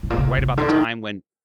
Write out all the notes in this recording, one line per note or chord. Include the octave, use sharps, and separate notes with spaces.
A2
A#2
C3
C3
D3
D#3